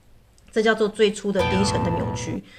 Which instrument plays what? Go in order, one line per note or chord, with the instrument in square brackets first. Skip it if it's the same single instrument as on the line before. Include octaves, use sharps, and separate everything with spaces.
[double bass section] B1 A2 [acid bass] F2 [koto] B3 G5 [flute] A5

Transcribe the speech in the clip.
这叫做最初的第一层的扭曲。